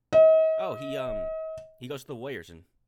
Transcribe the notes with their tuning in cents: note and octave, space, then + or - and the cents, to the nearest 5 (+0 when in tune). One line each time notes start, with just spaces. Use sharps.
D#5 +40